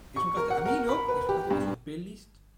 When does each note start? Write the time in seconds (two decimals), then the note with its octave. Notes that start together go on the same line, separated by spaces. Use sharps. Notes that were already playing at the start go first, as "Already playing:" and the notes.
0.16 C#6
0.37 A#4
0.50 F#5
0.66 A#4
0.89 B5
1.08 B4
1.29 G4
1.51 G2